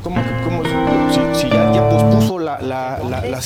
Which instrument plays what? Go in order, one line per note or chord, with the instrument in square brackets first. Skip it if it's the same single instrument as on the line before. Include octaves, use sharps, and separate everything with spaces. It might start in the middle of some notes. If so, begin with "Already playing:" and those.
[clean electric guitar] A#2 C4
[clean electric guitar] E3 A#4 [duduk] C4
[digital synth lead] D4
[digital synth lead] A2 [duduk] D3 [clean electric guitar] D5